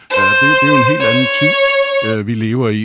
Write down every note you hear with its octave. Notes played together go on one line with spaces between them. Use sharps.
C5
C#5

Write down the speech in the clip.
Øh, det, det er jo en helt anden tid øh, vi lever i.